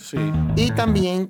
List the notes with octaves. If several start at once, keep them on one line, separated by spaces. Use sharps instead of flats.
D#3
D#2
G#1
A2
D#2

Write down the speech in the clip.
Sí. Y también